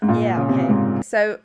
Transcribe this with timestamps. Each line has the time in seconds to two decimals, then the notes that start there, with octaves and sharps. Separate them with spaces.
0.02 G#2
0.09 A#2
0.37 C#3
0.49 C3
0.68 G#2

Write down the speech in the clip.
Yeah, okay. So